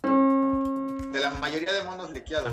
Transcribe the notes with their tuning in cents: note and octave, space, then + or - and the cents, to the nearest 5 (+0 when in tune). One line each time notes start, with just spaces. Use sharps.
C#4 -45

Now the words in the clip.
de la mayoría de monos liqueados.